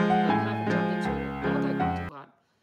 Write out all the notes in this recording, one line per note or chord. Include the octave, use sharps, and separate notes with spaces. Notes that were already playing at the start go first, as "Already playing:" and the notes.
Already playing: F3 G#3
F#5
A2 G#5
F3 G#3
C#2
C#3 F3 G#3
F2 F#5